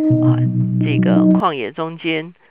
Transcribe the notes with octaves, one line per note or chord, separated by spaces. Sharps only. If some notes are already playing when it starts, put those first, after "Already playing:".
Already playing: D#4
B2
B2
F#3
B2
D#4
F#3
D#4